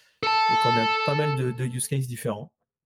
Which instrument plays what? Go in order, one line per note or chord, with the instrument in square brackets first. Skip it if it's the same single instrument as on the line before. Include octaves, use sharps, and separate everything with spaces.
[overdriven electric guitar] A4 A5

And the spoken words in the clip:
Donc, on a pas mal de, de use cases différents.